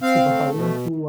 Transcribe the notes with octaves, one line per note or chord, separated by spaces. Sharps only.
C4 F5
A3
B2